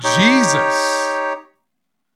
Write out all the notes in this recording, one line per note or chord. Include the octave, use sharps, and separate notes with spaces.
D#4 G4 C#5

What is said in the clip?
Jesus